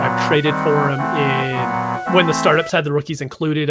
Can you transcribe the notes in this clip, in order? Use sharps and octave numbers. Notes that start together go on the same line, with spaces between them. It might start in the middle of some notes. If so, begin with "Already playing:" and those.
Already playing: A#2 F#3 B3 F#5
D#3 G3 C4
E3 A3 C4
A#2 F#3 B3
E3 A3 C4 E5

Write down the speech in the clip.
I've traded for him in when the startups had the rookies included.